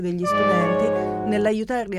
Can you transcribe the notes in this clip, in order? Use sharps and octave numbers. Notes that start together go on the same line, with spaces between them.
G#2 F3 G#3 D5
C#5
F#4